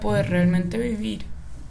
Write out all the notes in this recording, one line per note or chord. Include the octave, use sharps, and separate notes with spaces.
A2
D3
A2
F3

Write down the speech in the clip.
poder realmente vivir.